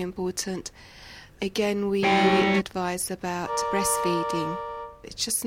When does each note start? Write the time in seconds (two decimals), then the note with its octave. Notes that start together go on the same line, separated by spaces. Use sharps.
2.04 F#3 G3 C#5 G5
3.45 A#4 D5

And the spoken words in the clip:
important. Again, we advise about breastfeeding. It's just